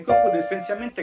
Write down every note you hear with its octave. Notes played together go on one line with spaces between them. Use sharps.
D5 F5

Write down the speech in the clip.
conclude essenzialmente